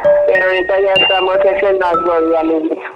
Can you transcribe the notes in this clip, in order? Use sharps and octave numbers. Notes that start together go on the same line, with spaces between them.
D5
A#6
F7
D5
E6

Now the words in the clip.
Pero ahorita ya estamos en la gloria,